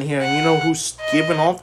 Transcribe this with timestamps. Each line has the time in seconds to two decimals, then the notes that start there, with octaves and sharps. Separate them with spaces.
0.22 F#5
1.01 D#5